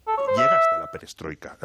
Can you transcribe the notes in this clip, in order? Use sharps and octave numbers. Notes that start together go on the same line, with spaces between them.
A4
C#5
C5
E5